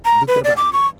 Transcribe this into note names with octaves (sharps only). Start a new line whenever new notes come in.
A#5
B4
D5
D6
C#6